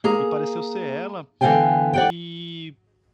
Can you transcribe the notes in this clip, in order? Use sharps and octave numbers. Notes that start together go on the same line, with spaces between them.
A#3 G#4 A#5
D3 E3 B3 F5 G5 G#5
D5 F#5 G5